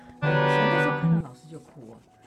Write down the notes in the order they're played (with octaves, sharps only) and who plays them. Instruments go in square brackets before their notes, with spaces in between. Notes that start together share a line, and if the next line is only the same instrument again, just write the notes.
[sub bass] D3 [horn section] F#3 B3 D4 G4 B4
[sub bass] E3